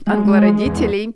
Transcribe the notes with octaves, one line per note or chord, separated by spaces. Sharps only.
G#3
G#3
E2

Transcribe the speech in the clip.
англородителей